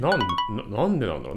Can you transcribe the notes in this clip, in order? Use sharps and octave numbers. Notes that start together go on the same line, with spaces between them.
F#6
B5
C#6
B5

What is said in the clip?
なんななんでなんだろう？